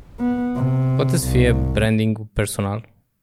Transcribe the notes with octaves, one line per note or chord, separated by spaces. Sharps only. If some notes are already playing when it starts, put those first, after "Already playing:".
B3
C3
C2